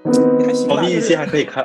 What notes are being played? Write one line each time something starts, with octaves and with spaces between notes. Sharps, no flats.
D#3 B3 C4